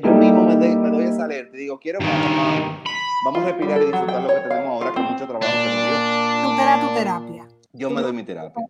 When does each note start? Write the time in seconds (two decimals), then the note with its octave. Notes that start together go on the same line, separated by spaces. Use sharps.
0.03 G3 A#3 D#4 E4 G4 A4
2.00 G2 D#3
2.86 B5
3.35 F4
3.62 G3
3.76 A4
3.93 F#3
4.08 G5
4.29 C#5
4.51 F5
4.81 F4
4.96 C4
5.42 A#2 D4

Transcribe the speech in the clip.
yo mismo me, me doy esa alerta y digo, quiero más, vamos a, vamos a respirar y disfrutar lo que tenemos ahora, que mucho trabajo que nos dio. Tú te das tu terapia. Yo me doy mi terapia.